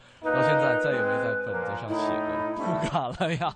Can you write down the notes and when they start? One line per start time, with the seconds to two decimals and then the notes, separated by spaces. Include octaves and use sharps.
0.24 A#2 A#3 D#4 B4
0.90 G#3 C4
1.49 A#2 F3 A#3
1.89 A2 D#4 E4
2.58 G2 C3 A3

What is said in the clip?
到现在再也没在本子上写过了， 不敢了呀。